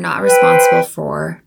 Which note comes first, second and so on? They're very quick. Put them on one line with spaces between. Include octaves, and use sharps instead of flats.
B4 E5 G5 C5